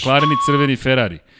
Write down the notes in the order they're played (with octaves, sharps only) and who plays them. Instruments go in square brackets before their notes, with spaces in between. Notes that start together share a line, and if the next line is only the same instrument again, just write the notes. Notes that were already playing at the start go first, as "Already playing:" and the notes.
[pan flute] C#6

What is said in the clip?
McLaren i crveni Ferrari.